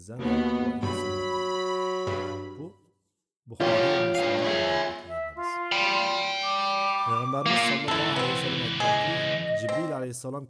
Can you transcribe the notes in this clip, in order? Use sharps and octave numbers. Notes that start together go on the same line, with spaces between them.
D#2 B2 B3
G2 F#3 B5
G2
F3 F4 G4 C#5
G2 F5 D#7
G#4 E5
E5
F4
G5 B5
D6
A#3 F4
C#2 E3 E4 A4
B3 C4
G#4 D#5
C4